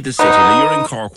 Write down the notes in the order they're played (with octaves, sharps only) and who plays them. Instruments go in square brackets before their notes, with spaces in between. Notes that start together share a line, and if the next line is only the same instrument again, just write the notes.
[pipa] B3 D#4 [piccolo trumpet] D#6